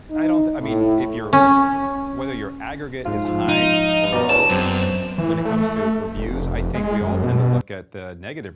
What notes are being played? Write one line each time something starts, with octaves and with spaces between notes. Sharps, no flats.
D#4
A2
C#4
G#2 F3 F4
D#4
B2 A#4 D5
E2 G#3 C#4 D4 A5
F#2 B3 C4
E3
A3
F1
G#3
F#2
B2